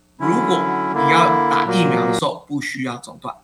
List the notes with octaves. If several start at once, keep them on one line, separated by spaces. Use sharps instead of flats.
D3 F#3 C#4 E4
D3 A#3 E4
A#2 F#3 A#3